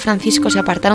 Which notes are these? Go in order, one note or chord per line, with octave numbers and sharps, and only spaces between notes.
D4
F6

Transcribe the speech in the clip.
Francisco se apartara